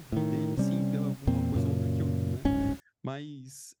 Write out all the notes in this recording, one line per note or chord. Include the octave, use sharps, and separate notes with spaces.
A2 D#3
C3 G3 C#4
E2 A#2 C4
F#2 A#2 C#3
D1 G1 G#2 C#4